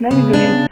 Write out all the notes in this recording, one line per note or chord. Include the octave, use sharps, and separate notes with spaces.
C#3 B3
D4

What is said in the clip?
نمی‌دونیم.